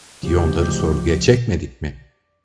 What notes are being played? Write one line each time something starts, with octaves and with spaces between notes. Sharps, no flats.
D2 G#2 C#3 F3 G4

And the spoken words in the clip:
diye onları sorguya çekmedik mi?